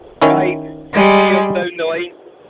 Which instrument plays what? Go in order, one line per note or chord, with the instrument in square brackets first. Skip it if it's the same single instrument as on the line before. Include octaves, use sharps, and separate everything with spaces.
[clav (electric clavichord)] D#3 C#4 E4
[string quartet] G3 G#3